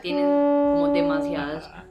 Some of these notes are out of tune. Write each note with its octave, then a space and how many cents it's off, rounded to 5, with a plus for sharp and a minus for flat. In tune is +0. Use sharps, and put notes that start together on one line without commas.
D4 -40